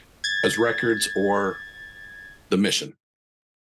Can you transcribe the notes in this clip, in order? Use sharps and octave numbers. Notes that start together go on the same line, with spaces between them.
G#6 A6